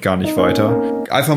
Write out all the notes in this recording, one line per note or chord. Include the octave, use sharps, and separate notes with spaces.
D#4
A#3 C#4
A#3 C#4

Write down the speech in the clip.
gar nicht weiter. Einfach